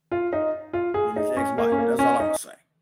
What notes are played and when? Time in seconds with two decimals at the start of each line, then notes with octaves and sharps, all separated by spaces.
0.12 F4
0.33 D#4
0.73 F4
0.94 G#4
1.16 D#4
1.37 C#4
1.58 A#3
1.72 C#4
1.78 A#3
1.99 C#4
2.20 D#4